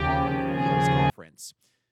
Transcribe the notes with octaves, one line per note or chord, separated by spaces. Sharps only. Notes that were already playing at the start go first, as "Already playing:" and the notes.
Already playing: D#2 C#3 F3 G4
G#4